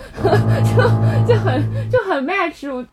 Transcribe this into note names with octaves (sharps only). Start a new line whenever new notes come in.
A1 A#2